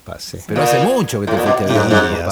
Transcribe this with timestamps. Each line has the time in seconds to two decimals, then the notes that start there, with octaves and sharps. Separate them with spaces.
0.56 A#2
1.27 A2
1.37 A#2
1.46 B2
1.70 A2
1.75 G#2
1.91 G#2